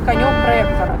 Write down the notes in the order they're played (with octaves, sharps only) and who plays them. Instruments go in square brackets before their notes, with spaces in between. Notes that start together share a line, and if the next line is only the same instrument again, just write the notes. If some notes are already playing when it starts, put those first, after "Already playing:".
[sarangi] D4